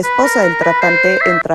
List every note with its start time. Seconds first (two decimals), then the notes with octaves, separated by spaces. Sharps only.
0.04 B4
0.23 A#4
0.43 A#4
0.62 B4
0.81 C5
1.21 E5